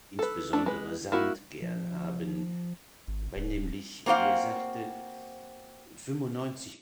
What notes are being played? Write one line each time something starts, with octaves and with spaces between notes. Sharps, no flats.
A4 B4
A3 D4
G#3 B4
A#3 E4 F#4
F3
G#1
D1
A#3 C4 F#4 C5 F5